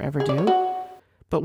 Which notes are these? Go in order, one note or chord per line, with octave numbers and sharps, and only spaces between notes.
G#4
D5
C#5
F#4